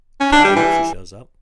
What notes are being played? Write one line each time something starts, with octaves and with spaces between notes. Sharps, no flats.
C#4
D4
G3
E3